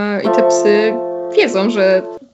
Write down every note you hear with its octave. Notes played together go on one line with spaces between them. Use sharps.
F3 A3 C#6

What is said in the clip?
i te psy wiedzą, że